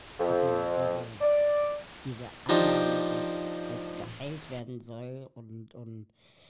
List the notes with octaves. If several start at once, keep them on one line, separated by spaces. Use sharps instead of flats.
F2
D5
F3 D4 D#4 G4 C5